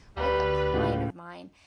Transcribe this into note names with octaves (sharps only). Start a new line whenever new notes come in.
D2 G3 B4
C#2 A2